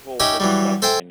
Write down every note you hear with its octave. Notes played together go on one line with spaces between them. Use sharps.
C#4 D#4 G4 E5 G#5
E3 F#3 G3
A4 C5 E5 G5 G#5